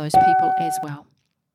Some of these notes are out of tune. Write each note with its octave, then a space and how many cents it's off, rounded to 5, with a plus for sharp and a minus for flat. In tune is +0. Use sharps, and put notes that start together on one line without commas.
F#5 +30